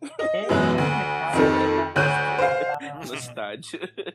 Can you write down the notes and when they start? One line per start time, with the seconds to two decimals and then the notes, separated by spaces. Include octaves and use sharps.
0.19 D#5
0.49 F#2 B2 E3 F#3 G#3 B3
0.78 D2
1.33 F2 D#3 A4
1.96 D2 C#5 F#6 G6 D#7
2.38 C5 F5